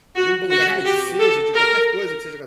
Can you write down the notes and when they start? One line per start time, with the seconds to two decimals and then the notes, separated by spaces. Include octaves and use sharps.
0.16 F#4
0.51 F#4
0.85 G4
1.20 A4
1.55 A#4